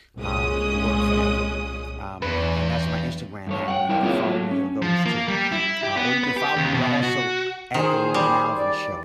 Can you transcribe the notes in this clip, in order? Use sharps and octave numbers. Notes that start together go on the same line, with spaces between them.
C2 A#2 G#3 C#4 D#6
E2 G2 B4
G2 A3 C#5
F#5 G5
G3 E4 A#4 C#5 D5 E5
A#3 C4 F4 G#4 C#5 E5
F#3 A3
C#4
F3
A#3
G3
E4
G4
B3
B4
G4
D#2
B2
F#4
D#3 G#4 C5
G3
D5